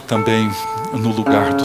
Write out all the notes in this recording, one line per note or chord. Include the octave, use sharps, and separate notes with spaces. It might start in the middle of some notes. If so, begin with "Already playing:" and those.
A4
C#3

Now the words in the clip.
também no lugar do